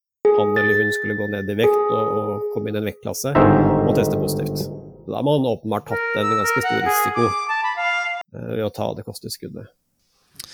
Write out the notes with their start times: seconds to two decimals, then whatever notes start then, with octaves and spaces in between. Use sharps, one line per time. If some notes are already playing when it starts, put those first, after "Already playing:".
0.25 G#4
0.56 A6
1.64 G#4
3.35 G1 G#2 D#3 C5 E5 A#5
5.89 A#4
6.21 E6
6.43 A#4
6.63 F#5
6.85 G#4
7.15 D6
7.48 A5
7.63 B5
7.76 F5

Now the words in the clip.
han eller hun skulle gå ned i vekt og, og komme inn i en vektklasse og teste positivt. Da har man åpenbart tatt en ganske stor risiko eh, ved å ta det kosttilskuddet.